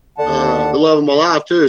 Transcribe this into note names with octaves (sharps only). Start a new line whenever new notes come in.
D#2 D3 F#5 A5